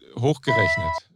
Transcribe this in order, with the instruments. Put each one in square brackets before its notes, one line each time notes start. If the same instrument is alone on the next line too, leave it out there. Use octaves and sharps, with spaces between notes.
[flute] E5 [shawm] B5